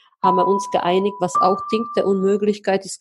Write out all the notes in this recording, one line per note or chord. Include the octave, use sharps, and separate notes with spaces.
B5
D6